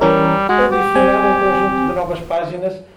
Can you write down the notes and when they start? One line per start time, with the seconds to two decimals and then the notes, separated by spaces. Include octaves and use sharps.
0.01 E3 G3 C#4 A#4
0.49 G#3 F#4
0.72 G4
0.95 C4 G#5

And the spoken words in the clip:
a adicionar um conjunto de novas páginas